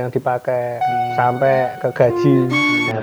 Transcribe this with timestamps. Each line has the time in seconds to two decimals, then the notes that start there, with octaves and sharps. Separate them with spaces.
0.81 F#5
2.09 F4
2.51 D4 C#6